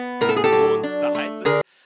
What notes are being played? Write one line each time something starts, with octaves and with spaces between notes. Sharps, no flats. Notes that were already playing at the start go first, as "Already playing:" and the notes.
Already playing: B3
A2 A#4
A4
G#4
G4 A4
F#3
D4
A3
D3 G#4 A#4